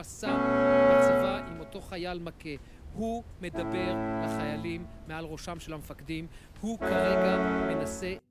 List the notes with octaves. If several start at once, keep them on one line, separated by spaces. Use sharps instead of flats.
B2 A3 C#4
A2 A3 C#4 E4
F#2 F#3 A3 C#4 E4